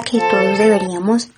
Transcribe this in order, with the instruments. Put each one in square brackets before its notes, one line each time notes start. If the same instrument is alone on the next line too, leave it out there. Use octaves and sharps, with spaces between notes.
[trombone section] F3 [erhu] A4